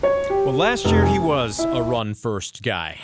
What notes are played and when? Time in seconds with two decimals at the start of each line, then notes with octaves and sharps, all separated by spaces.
0.03 C#5
0.30 G4
0.84 F1
1.02 G#5
1.59 E4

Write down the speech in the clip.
Well, last year he was a run first guy.